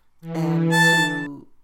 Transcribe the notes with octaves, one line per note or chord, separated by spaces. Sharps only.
E3
A5